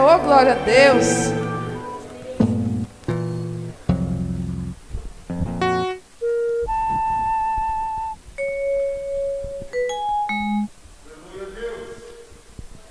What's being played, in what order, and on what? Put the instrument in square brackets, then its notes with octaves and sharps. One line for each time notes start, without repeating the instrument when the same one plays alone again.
[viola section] B3 A4 G5 [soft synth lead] F#5
[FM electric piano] A#2 E3
[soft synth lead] D6
B5
[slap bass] G2 A#2 A3 B3
A#2 E3
C2 F2 F3 F#3
[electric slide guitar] F2
F2 A#2
[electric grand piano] F#4
[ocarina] A#4
A5
[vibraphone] C#5
B4
G#5
G#3